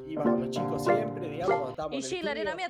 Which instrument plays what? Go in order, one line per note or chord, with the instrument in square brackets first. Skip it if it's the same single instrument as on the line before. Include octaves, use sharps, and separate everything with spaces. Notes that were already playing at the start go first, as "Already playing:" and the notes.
Already playing: [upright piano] C3
D3
[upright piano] C3 [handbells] A#3 F4 A#4 D5 G5
[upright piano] A#2 D3
[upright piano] A#2 [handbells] F4 A#4 D5 F5
[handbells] G4 A#4 F5 A5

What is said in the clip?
ibas con los chicos siempre, digamos, cuando estábamos Y en el sí, la arena mía,